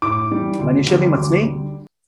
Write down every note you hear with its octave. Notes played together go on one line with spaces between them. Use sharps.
A2 D6
E3 G3
D2
D3 G3
D2 D6
D3 G3